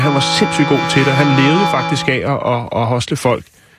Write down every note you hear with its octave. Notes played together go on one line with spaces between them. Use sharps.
E3 C#4 D6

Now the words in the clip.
Han var sindssygt god til det. Han levede jo faktisk af at, at, at hosle folk.